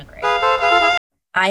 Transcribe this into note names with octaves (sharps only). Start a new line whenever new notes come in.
G#4 B4 F5
A4 C5
G#4 B4 F5
F4 A4
E4 G#4